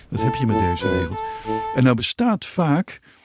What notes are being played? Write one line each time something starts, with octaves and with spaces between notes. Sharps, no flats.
A2 A4
A2 A4
F#2 B4
A4
A2 A4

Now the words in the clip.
Dat heb je met deze wereld. En nou bestaat vaak